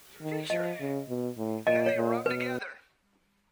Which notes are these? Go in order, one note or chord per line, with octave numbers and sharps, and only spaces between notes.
D#3
F3 D#5
C#3
B2
A2
A#2 D#5
C#5
A#2
B2 B4